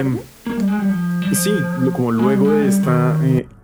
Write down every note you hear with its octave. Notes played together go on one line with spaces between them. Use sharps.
A#3
G3
G#3
G3
F3
G3
F3
G#3
G3
G#3
G3
D#3